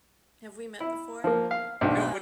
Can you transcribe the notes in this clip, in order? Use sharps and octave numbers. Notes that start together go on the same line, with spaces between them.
E4
F3 A#3
F5
B1 G#2 D4 G5